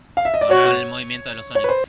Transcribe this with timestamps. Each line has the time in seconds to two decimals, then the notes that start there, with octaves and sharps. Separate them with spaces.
0.17 F5
0.25 E5
0.34 D#5
0.41 D5
0.50 F#4 C#5
1.55 C#5
1.64 B4
1.69 C5